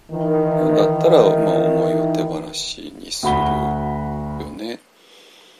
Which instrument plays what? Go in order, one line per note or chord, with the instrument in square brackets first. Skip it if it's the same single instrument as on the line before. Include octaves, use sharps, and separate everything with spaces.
[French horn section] D#3 E3
[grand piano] D2 F#4 B5 G7